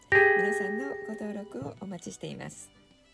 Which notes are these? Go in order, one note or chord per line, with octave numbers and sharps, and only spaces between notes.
G4 G#4 A#6